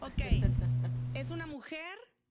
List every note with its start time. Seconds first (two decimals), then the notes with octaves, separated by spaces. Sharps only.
0.18 C#3
0.31 C3
0.44 B2
0.58 B2